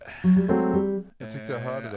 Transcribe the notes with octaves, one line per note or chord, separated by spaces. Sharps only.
F#3
G3
F#3 G#3 A3 C4
G3